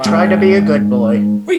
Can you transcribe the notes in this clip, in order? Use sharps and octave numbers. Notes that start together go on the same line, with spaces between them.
G#2